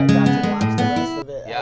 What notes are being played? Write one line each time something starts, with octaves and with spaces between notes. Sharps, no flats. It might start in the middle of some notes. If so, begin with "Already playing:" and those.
Already playing: C#3
G#3
B3
G#3
A2
B3
E4